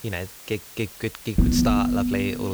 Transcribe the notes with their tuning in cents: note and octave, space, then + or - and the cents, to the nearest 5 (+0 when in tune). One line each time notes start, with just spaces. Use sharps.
B3 -15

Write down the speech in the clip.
you know, gig, gig, good gig would start, lovely, all